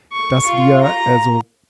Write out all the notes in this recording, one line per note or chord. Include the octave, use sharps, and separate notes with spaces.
C#6
F4
A#5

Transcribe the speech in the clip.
dass wir äh, so